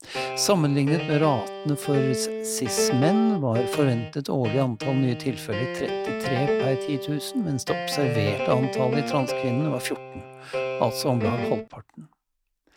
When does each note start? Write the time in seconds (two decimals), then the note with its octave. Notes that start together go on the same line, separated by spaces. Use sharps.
0.15 C3 C4
0.87 D3 D4
0.99 D#3 D#4
1.11 D#3 D#4
1.23 G3 G4
1.84 G4
1.94 A3 A4
2.66 G3 G4
2.77 A3 A4
2.89 G3 G4
3.02 G3 G4
3.55 G3 G4
3.73 D#3 D#4
4.45 D#3 D#4
4.81 D#3 D#4
5.52 F3 F4
5.88 G3 G4
6.06 A3 A4
6.24 F3 F4
6.35 G3 G4
6.47 A3 A4
6.59 G3 G4
7.67 F3 F4
7.92 C4
8.02 D3 D4
8.15 D3 D4
8.26 C3 C4
8.39 C3 C4
8.51 A3
8.63 G3
8.75 A3
8.93 A#2 A#3
9.10 C4
9.19 D4
9.28 C3 C4
10.53 C3 C4
11.21 A3
11.25 A#2 A#3
11.38 G3
11.43 A3